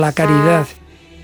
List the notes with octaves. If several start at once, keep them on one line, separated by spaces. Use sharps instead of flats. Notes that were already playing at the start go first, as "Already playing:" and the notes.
G#3